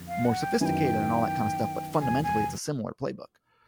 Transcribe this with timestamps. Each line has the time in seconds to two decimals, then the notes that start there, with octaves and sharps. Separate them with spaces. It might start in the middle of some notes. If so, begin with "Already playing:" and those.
Already playing: F2 D3 F3 B3
0.08 F5
0.25 F#5
0.43 G5
0.60 F#2 D#3 F#3 B3 E4 G#5
0.66 G5
2.01 E2 C3 F3 G#3 B3 G#5
2.24 G#5